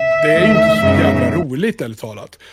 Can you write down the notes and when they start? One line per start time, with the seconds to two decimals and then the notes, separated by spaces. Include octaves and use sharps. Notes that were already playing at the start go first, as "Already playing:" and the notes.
Already playing: E5
0.33 E2 D#3 A3
0.80 F#2 C#3 G#3 B3 D#4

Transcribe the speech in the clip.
det är ju inte så jävla roligt ärligt talat.